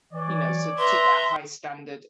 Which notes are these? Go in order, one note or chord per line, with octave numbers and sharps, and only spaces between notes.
E3 C#5 D5
B4 E5 A#5 C6